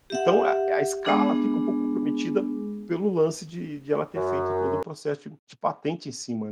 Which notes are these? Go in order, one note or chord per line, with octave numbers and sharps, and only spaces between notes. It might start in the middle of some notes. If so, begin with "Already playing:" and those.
G4 E5 F#5
G#3 B3 D4 G#4
F#2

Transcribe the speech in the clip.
Então a, a escala fica um pouco comprometida pelo lance de, de ela ter feito todo o processo de, de, patente em cima,